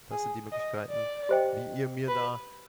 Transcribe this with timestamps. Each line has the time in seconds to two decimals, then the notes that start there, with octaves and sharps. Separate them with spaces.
0.11 G#4
0.51 D#5
0.90 D5
1.29 G4 C5 D#5 G5
2.08 B4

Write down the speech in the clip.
Das sind die Möglichkeiten, wie ihr mir da